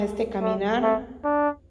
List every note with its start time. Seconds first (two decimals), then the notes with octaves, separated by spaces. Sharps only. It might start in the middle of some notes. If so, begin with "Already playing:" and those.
0.42 A3
0.82 A3
1.24 D4